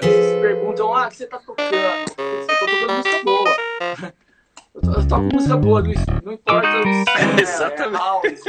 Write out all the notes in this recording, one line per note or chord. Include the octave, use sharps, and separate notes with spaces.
F3 G#4 A4 B4
D4
D#4
C#3
D#5
G4
G3
G4
B4
D#5
A#4
F3
F2
C#2
G2
C#4
D3
G#2
E2
F1
D1
F3 F4 A#4 D6 E6
G#3 D#4 F#4 D#6 G6
G3 A#4
B4 F5 F#5
D3 E3 G3 G#3 C4